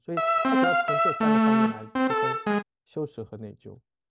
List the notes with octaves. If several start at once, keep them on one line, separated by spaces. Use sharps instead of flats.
E5
C4
F5
E5
A3
C4
A4
G#3